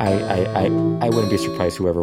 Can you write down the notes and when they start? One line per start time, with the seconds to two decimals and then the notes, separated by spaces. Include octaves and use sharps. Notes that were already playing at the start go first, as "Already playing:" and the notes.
0.07 A2
0.60 E3 E4 G4
1.12 C#4